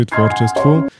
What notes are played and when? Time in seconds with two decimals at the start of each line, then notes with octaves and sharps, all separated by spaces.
0.12 D#5 C6 F6 G#6 C7
0.30 F#5 G#5
0.56 C#5 C6
0.73 C#4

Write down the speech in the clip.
и творчество.